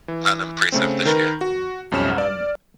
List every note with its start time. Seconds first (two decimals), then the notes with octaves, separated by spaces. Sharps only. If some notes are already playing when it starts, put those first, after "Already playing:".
0.08 E3
0.72 C#3 A3 C4
1.05 D#3 A#4 B4
1.41 F#4
1.91 B1 F2 G3 C#4 F6 E7
2.18 D5